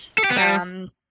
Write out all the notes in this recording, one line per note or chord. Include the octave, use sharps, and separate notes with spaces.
A4
G4
B3
G3